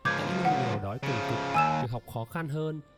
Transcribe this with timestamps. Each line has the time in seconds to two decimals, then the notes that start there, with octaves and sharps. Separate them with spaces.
0.05 C#2 F3 D6 G6 G#6
0.45 F#5
1.03 C#3 F3
1.54 D#2 G#5 E6 E7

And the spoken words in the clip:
tại những nơi nghèo đói cùng cực, việc học khó khăn hơn